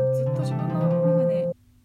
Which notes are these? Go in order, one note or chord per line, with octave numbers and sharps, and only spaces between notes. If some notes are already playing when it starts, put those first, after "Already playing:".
Already playing: C3
D3
E3
G3
A3
G3
F3
E3
F3